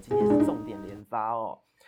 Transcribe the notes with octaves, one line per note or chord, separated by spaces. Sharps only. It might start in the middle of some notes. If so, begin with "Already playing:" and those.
G#4
G#3
D4
D#4